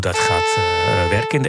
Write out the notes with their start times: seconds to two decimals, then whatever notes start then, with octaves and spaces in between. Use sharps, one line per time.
0.14 A4